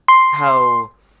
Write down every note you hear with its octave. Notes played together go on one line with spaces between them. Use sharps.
C6